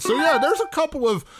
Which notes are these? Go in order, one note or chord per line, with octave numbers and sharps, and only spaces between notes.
F#4
B5
G5
A#5
G5